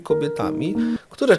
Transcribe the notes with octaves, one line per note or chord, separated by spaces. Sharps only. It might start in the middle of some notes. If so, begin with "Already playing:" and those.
A#4
D#4
A#3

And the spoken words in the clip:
kobietami, które